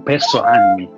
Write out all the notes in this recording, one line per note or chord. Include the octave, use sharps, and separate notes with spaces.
F5
A#5
B5
D5
F5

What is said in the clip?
perso anni,